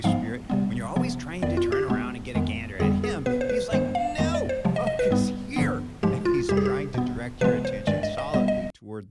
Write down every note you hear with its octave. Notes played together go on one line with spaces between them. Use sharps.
G#2 F3 G#3 B3 F5
C3 G3 B3
C3 F3 B3
F2 D#3 B3 D5
F4
G4
B2 G#3 B3
F2 D#3 G#3 B3
F2 D3 G3 B3 G#4
G#4
B2 B3 B4
C5
B4
G2 D#3 G#3 B3 C5
F5
F2 D#3 G#3 B3 D#5
D5
C5
C3 F3 G#3
D#5
D#5
B4
G#2 G3 B3
G2 D3 F3 B3
G#2 F3 G#3 G4
F4
F2 C3 G3 G4
G#4
G4
B2 B3
C3 F3 G#3 B3 B4
C5
G2 D#3 G#3 D5
D#5
D#5
B2 G3 B3 D#5
D#5